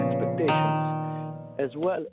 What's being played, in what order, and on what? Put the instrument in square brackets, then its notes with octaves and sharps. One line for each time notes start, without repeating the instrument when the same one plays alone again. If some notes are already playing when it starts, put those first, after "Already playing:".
Already playing: [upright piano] A#2 F3 B3 F4 [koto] C#3
[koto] D#3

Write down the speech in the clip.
expectations, as well